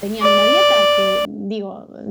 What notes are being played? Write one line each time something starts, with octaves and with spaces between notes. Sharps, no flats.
D5